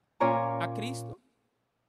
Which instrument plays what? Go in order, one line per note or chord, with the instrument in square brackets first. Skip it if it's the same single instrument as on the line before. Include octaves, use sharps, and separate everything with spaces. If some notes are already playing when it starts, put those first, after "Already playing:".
[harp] A#2 C#4 F4 C#5 D5 A#5